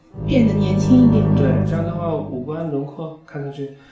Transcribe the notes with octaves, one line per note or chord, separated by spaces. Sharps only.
G#1 G3